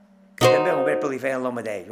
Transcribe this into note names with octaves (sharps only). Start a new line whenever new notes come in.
D#4 F#4 C5